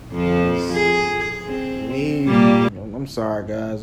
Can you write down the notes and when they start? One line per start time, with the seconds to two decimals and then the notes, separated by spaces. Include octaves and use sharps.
0.13 F2 F3
0.73 G#4
1.46 C4
2.26 A#2 G3 A#3